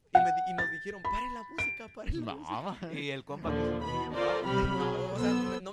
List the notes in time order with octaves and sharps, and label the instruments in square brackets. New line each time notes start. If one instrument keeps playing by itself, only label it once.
[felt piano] F#5
A6
B5
D7
[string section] D#2 A#2 D3 F3
B2 B3 B5
F4 A4 A#4 C5 D5
B1 C3 G3 G4 B5 F6
F#3 G#4
B1 B3 A4 C5 E6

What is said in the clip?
y, me, di- y nos dijeron, paren la música, paren la música. No, Y el compa aquí se puso bien bravo. No, o sea, me- no